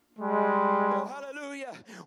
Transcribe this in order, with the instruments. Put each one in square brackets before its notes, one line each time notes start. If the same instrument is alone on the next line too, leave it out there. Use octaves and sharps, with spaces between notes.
[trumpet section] G3 G#3